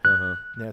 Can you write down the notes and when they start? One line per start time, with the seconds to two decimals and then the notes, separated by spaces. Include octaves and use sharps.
0.05 F#6